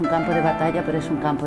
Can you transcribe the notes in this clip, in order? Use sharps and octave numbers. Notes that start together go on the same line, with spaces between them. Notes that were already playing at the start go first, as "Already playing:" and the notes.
D4 E5
F5
A3
G5
E3
A5
C3
D4
E3
B2